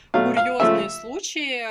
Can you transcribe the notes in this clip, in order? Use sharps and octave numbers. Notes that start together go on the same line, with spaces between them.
B2 F#3 A3 F5
F5
C#3 F3 A3 E5